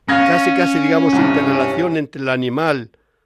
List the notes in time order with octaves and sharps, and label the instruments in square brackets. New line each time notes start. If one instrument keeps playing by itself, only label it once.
[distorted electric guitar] C#4 [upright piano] F5 G#6 A#6
[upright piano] C2 G2